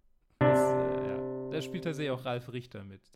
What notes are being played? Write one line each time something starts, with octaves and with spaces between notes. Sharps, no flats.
C3 D4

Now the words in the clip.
Es, äh, ja, da spielt tatsächlich auch Ralf Richter mit.